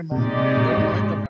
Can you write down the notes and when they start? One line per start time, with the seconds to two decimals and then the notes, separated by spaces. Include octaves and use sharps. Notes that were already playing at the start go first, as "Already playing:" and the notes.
0.11 C3
0.16 A#2 G#3 C4 D#4 G4 D5
0.37 C3
0.57 A#2
0.78 G#2